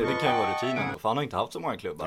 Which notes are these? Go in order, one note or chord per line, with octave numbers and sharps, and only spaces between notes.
F4 B4 D#5 A5 C#6
F#5 G5 D#6
E5
G#2 C#3 G#4 F#5 D7